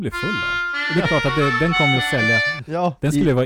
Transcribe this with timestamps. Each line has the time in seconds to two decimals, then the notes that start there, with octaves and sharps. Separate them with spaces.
0.13 F4
0.74 D4
1.04 A#4
1.27 F#4
1.40 A4
1.72 F#5
1.98 D4
2.17 D5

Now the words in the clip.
blir full av. Det är klart att det, den kommer ju att sälja, Ja, den skulle i, vara